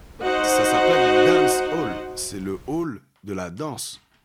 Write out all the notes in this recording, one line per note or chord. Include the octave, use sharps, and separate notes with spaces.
D#4 F#4 C5 D#5 F#5